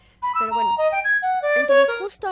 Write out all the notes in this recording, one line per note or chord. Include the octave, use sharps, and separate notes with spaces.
B5
E6
A#5
D#5
G5
G#6
F#5
D5
C#5
A#4